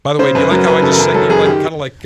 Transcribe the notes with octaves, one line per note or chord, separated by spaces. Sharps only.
C#3 C5
F#2 B4
F#3 A#4
F#2 B4
C#3 A4
A#4
F#2 A4
F#3 A4
F#2 G#4
D#3 G4